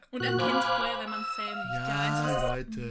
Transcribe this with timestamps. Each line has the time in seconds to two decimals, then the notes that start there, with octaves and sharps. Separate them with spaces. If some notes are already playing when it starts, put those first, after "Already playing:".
0.20 A#2 F#4 F#6
0.39 C5 F5 G#5 B5 D6 F#6
1.07 E6
1.48 F5
2.24 C5 D#5 F#5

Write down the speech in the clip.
Und er kennt Feuer, wenn man Sam nicht. Ja, also es ist Leute.